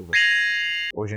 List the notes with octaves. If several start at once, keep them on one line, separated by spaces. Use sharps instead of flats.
G#6 A#6 C7 D#7 F7 F#7